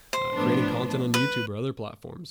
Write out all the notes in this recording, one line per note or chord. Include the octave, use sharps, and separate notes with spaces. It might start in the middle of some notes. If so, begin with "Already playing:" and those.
C5
A2 F3 B3 D4
B4